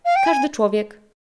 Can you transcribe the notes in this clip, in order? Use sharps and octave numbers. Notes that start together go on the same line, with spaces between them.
F5
G5
G#5